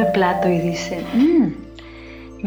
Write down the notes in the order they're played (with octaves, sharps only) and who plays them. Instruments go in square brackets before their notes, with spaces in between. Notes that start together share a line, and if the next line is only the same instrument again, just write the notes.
[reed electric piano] F3 [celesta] D5 F5
[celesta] G5
[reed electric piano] F3 [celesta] D5 F5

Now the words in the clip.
el plato y dice, mm,